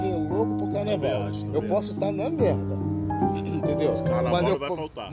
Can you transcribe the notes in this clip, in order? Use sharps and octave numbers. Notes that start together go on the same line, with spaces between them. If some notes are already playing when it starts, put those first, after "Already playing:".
Already playing: G#2 F#5
G#2
D#3
G#2
G#3
D#3
G2
D#3
G#5
G3 G5
E3 D5
C#5
E2 C5
C5